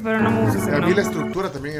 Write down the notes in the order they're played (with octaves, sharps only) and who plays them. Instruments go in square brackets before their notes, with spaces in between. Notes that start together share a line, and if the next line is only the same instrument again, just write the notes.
[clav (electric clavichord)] G2 A#2 G#3
[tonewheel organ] A2 C4 D#4
A3 F#4